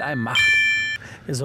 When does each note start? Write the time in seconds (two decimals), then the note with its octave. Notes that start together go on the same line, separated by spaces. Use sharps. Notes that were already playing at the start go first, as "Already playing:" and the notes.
Already playing: A6
0.35 A6 D7 G7